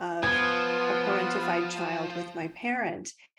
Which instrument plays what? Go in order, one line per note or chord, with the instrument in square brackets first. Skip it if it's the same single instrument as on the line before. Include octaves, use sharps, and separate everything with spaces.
[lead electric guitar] F3 [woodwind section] B3 [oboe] F4 [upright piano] G#6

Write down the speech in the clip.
of a parentified child with my parent?